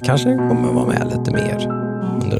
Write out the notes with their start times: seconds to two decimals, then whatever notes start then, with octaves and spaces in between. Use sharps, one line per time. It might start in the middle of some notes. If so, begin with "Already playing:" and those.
Already playing: B2 G6
0.15 B2
0.38 B2
0.63 B2
0.86 G#3
1.10 B2
1.34 G#3 G6
1.58 B2
1.70 E6
1.82 G#3
2.06 B2